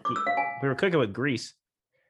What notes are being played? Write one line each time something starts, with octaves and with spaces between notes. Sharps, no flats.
D6
E6
F5
G#5